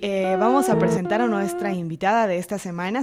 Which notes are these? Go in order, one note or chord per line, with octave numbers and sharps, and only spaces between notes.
F#4
E3 A3 A#4
F4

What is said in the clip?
Eh, vamos a presentar a nuestra invitada de esta semana.